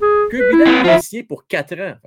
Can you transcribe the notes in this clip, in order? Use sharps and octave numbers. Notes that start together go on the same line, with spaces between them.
G#4
B4
E4
C4 B4
F3 F4 E5